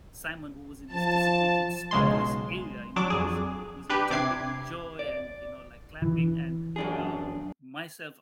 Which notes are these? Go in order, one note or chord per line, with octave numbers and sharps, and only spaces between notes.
F3 A5
B1 C#3 G#3 C6
F#3 D4 D6
F2 G#4
D4 G4 B4
C3 D6 G#6 C7
D5
E3
F#2 D4 G#4